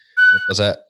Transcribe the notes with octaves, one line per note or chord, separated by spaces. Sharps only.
F#6
F#6